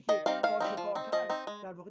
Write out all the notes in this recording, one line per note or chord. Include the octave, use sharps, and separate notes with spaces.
D#3 D#5
G3 C4 D#4 F5
D#3 F5
G3 C4 D#4
F3
C4 D#4
F3 D#5
C4 D#4
G#3